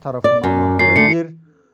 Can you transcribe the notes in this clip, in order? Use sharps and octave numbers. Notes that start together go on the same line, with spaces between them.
D5
F#2
F#2 C7
D3 A3 C#7